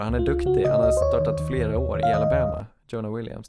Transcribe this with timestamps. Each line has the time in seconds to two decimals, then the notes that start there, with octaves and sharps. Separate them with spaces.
0.09 C#2
0.19 F4
0.27 C#2
0.46 C#3 F#4
0.65 C#3 D#5
0.83 C#2 D#5
0.97 C5
1.01 D#2 C#5
1.20 D#3
1.40 D#3
1.57 D#2
1.76 D#2
1.95 D#3
2.03 F5
2.14 D#3 D#5
2.32 D#2